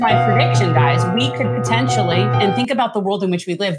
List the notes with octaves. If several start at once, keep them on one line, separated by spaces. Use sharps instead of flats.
F#5
B2 F5
B2
B2
B2
B2
B2
B2
B2
B2 F#5
B2
B2 G5